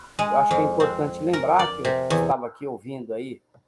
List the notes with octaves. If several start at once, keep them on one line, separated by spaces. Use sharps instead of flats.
G#3
F2
C4
A#4
D5
C3
E2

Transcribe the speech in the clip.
Eu acho que é importante lembrar que eu estava aqui ouvindo aí